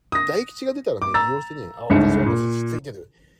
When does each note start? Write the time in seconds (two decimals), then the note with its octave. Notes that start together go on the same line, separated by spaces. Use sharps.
0.12 D#6 A#6
1.02 D6
1.14 A#5 E6 A6
1.90 G1 C#2 G#2 C#7
2.26 A#2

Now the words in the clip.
大吉が出たらね、利用してね、あ、私は今年ついてる。